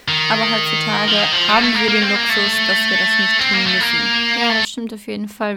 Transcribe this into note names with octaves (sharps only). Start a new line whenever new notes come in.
D#3
F3
D#3
F3
G3
A3
A#3
A#3
C4
A#3
A3
C4
A#3
A3
A#3
A3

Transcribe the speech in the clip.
Aber heutzutage haben wir den Luxus, dass wir das nicht tun müssen. Ja, das stimmt auf jeden Fall.